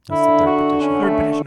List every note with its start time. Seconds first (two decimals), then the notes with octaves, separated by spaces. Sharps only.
0.11 D3 E4
0.46 F#4
0.81 C#4
1.04 A3